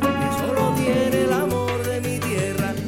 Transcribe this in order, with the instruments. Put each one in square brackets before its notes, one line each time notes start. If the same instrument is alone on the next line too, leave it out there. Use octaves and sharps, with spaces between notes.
[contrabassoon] A#1 [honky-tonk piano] C#4 C#5
[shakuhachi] G#5
[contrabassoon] F1 [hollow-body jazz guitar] D3 A4 [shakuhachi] A5
[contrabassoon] A#2 [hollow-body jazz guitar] A3 C4 D5 [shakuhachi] B4
[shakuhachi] F#4
[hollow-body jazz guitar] F3 G4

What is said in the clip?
que solo tiene el amor de mi tierra.